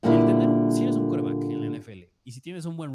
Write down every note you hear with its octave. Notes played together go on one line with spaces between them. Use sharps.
A#2 D3 G3 A#3 D4 E4